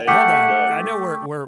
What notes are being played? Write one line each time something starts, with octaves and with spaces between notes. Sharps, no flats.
A3 G4 F#5